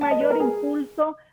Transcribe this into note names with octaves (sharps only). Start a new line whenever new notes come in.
A5
D#5
B4
A#4
G#4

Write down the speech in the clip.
mayor impulso